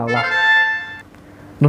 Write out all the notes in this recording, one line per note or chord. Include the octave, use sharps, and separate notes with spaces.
A4
F5
C5
A5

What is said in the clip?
Аллах. Но